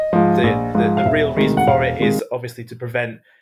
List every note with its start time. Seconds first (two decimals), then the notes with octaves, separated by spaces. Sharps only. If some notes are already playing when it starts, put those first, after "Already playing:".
Already playing: D#5
0.13 G#2 F3
0.43 A#1
0.75 G#2 F3
0.97 F5
1.05 E1 E5
1.37 D2 C3 D#3 G#3
1.57 F#5
1.67 E1 F5
2.00 C3 D#3 G#3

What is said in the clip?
the, the the real reason for it is obviously to prevent